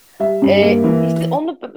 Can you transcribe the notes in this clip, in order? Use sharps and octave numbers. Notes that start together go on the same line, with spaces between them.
G3 E5
G2
A#3
E3